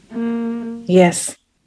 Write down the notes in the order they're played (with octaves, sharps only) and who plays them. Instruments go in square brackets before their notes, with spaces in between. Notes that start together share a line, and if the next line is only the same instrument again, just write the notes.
[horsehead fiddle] A#3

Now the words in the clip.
Yes.